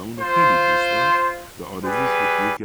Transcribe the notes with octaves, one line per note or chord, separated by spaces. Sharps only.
F4 C5
G3 G#4 B4